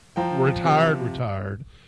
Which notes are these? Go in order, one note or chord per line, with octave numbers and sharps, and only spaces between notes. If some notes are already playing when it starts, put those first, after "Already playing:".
F3 G5 A#5
C3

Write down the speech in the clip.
retired, retired.